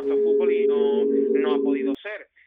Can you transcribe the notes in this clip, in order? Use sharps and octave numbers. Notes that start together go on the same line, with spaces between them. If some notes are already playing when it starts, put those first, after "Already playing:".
Already playing: C#4 G#4
A#3
G4
G#4
A#3
G#4
G#4
A#3 E4 A#4
C#4
G4
A#3
C#4